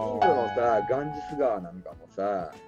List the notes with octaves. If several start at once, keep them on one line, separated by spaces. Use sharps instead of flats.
F#5 G#5